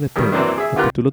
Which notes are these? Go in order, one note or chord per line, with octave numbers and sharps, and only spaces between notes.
G2 D#3 G3
F#2 E3 F#3 A#3 C4 D4
G#4 E5
D3 B3 F4 G4 A#4 F#6